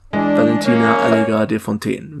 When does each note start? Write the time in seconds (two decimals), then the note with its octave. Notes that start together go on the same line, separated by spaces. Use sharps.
0.13 E3 G#3 D4
0.66 A#3 C#4 C#5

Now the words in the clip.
Valentina Allegra de Fontaine.